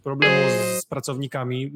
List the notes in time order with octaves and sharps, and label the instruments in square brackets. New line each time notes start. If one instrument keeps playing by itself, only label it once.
[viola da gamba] F#3 C5 D#5 [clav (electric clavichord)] G#4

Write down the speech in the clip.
problemu z pracownikami.